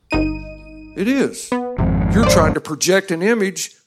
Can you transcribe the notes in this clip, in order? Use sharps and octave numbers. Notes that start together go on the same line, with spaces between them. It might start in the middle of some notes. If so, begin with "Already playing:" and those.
G1 D#4 D#7
B3
G#1 F2 G#2 C3
C5 D5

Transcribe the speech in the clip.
It is. You're trying to project an image